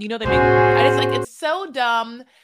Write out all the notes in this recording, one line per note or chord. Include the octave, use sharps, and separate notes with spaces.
A2 B3 C#4 F#4 G#4 C5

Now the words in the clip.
You know they make. I just like it's so dumb.